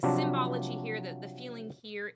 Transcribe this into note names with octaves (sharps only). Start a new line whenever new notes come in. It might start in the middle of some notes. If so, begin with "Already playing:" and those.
C3 F3 F#3 C4 D4